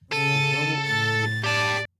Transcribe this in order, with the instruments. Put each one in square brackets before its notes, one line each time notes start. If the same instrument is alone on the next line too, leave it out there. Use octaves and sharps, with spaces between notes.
[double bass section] C#3 [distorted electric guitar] A4 [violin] D#7
[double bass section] A2 [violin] A6
[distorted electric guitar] G4 A5 [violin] D5